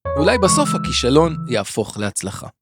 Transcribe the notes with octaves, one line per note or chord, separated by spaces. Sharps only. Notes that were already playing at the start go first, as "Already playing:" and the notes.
E2 C#5
G#4
B4
C#3 E3 G#3 C#6
E6
C#2
C#3 E3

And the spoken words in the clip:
אולי בסוף הכישלון יהפוך להצלחה.